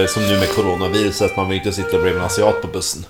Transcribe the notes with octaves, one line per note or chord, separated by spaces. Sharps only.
D5
G4
G5
A#4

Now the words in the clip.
eh, som nu med coronaviruset, man vill inte sitta bredvid en asiat på bussen.